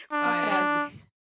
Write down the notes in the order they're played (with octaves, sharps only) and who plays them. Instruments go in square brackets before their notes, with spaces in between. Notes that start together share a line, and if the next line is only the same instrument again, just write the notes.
[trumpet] D4
D4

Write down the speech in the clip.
Qual ah, a é? frase? É?